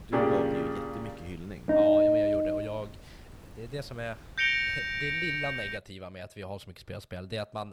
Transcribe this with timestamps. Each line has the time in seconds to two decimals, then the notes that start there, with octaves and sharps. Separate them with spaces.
0.12 A#2 C#3 D4 G4
1.69 D#4
4.38 G6 A#6 C#7 D7 F7 G7